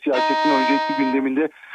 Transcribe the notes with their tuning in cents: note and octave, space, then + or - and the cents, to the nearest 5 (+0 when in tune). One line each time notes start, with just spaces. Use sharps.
D#4 +5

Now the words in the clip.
Siyasetin öncelikli gündeminde